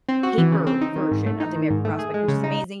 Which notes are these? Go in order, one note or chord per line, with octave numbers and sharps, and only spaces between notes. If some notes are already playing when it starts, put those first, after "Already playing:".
C4
F#4
E3
C#3
C4
D#4
D#3
G#2
A3
D#4
D#3
G#2
A3
G#4
G#3
C#3
D#4